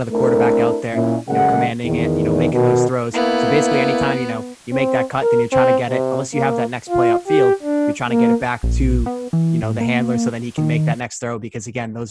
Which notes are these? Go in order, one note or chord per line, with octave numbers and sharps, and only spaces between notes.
A3 C4 D4 E4 A4 A#4
A#2 C#4 E4
C#3 F#3 G#3 A3 A#4 F#5
E2 D#3
B2 D#3
A#3 B3 E4
C4
A#4
C4
C3
A#3
F4
G4
D4
A#3
A#1
B3
E3
A2
A#3
D#3